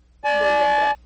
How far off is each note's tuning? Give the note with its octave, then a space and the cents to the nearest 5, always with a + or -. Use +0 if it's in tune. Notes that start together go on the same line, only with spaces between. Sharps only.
D5 +0 G#5 +45